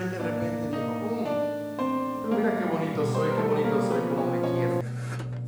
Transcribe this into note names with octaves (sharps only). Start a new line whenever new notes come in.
A#3 D4 D5
A#3 D#4 D#5
D4 D5
C4 C5
G3 A#3 A#4
C5
B4
A#4
A3 A4
A#3 A#4
F3 B3 B4
C#4 C#5
C#4 C#5